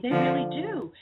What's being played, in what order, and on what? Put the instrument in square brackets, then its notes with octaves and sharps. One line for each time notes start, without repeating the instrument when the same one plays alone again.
[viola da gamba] D3 F3